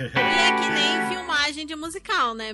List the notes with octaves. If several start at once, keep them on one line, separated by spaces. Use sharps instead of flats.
A3 C#4 F#4 G4 B4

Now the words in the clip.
E é que nem filmagem de musical, né?